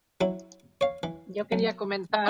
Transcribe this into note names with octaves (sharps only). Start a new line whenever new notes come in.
F#3 E4
C#5 F5
E3
B1